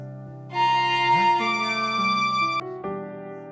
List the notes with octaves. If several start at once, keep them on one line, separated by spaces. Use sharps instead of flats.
F4 A#5
D6